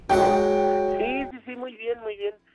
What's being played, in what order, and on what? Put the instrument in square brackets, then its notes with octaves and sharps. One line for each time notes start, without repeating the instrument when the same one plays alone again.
[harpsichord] F#3 G#3 F#5 [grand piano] G5